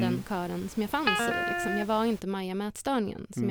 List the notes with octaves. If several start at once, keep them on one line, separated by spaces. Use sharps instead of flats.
G#4
A#3
F4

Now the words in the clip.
den kören som jag fanns i. Liksom. Jag var inte Maja med ätstörningen som Mm.